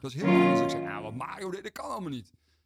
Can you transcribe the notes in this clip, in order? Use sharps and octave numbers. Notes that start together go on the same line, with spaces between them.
D#3 F#3 A#3 C#4 F4